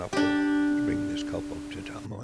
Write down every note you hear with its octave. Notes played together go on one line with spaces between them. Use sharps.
D4 G4